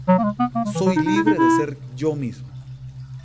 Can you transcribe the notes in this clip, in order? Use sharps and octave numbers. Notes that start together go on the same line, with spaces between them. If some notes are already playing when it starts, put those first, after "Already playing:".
F#3
A#3
G#3
B3
A#3
G#3
E3
F#3
D#4
D#4
E4
D#4
E4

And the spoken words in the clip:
Soy libre de ser yo mismo.